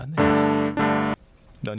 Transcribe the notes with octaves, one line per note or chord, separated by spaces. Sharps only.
G2 D3 A3 D4
G2 D3 A3 D4